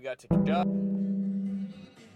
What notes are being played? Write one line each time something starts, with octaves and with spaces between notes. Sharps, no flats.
E3 G3 G#3